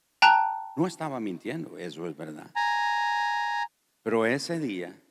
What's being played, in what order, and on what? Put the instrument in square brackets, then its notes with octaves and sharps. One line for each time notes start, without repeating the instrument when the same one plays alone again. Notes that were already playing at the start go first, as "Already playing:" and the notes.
[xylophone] G5 A5 A#5 F#6
[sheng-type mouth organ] G#5 A#5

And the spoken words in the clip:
No estaba mintiendo, eso es verdad. Pero ese día